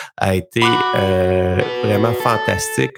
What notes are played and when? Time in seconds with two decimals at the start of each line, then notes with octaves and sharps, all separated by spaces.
0.62 F#4 B5 D6 F#6
1.61 F#4 B4
2.20 A4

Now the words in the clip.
a été euh, vraiment fantastique.